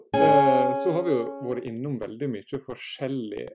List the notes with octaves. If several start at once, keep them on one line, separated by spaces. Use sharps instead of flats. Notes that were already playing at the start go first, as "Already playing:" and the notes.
C#4 G#4 G#5